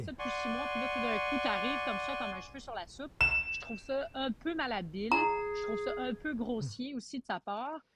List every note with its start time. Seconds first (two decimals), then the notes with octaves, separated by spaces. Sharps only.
0.19 D5 F#5 G#5 C6 C#6
3.21 E7
5.12 G#4 A#5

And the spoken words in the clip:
de ça depuis six mois, puis là, tout d'un coup, t'arrives comme ça, comme un cheveu sur la soupe. Je trouve ça un peu malhabile. Je trouve ça un peu grossier aussi de sa part.